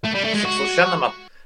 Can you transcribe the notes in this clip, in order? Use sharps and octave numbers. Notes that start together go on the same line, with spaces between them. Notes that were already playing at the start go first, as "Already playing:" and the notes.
A3
G3
A3
G#3
F#4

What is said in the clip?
så, så känner man att